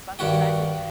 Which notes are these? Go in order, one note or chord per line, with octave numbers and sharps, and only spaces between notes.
G2 D#3 F#4 G4